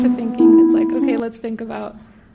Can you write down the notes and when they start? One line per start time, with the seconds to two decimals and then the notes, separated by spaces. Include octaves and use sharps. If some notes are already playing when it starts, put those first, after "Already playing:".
Already playing: B3
0.40 E4
1.01 C#4